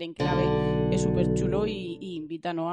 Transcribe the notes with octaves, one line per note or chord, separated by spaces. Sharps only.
B1 D3